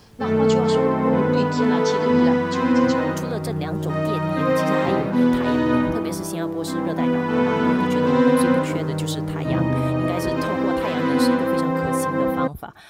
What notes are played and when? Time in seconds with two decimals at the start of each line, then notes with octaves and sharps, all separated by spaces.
0.20 F#2 D#3 A3 A4
0.66 C4 C5
1.12 G2 D#3 B3 B4
1.58 A3 A4
2.04 F#2 E3 B3 B4
2.51 C4 C5
2.97 F#2 D#3 D#4 D#5
3.89 F#2 D#3 D#4 D#5
4.36 C4 C5
4.82 E2 B2 G3 G4
5.12 B3 B4
5.43 D#4 D#5
5.74 G2 E3
6.66 G2 E3 C4 C5
6.97 B3 B4
7.28 A3 A4
7.58 F#2 D#3 B3 B4
8.05 C4 C5
8.51 G2 D#3
9.44 E2 C3 E3 D#4 D#5
10.35 G2 E3 C4 C5
10.82 B3 B4
11.28 G2 E3 C4 C5
11.74 C4 C5